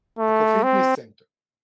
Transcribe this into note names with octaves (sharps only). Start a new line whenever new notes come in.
A3
C4